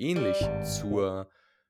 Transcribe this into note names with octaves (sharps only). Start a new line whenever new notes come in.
G3
G#1 G2
A#2